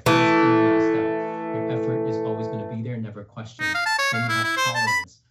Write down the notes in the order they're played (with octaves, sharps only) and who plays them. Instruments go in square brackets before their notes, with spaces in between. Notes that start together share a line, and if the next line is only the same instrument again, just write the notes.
[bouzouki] E3 A3
[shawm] D#4
F5
A5
C#5
F5
E4
E4
C5
A5
B5